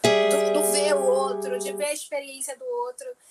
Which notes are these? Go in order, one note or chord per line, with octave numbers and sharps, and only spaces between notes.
G3 G#4 E5